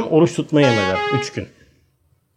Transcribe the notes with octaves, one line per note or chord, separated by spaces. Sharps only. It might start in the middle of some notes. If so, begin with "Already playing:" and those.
C#4
G#4